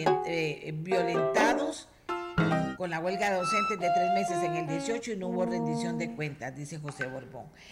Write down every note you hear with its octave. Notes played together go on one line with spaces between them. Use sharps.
F#4 G#4
A#3 G4
C3 G4 C5 E5
F#2 D4 D#4 D#5
F4 A5 E6
A#1 G#2 E3 A3 F6
C2 D#5 G5
F5
E6
F5
F4
C#4
A#3